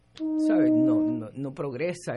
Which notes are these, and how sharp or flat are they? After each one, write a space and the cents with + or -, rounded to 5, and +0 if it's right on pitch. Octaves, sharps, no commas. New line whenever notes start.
D#4 -5